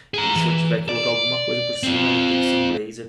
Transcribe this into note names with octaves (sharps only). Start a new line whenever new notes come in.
G#4 A#5
E3
D5
C4 F4